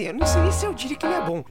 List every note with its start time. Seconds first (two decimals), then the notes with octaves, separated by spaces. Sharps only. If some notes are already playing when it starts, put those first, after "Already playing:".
0.21 E2 D#3 G#3 C#4
1.03 D#3 G#3 C#4